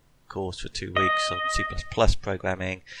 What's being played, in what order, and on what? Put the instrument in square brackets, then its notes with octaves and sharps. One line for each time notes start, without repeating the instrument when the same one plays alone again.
[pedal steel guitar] D#5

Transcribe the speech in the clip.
course for two weeks on C++ programming,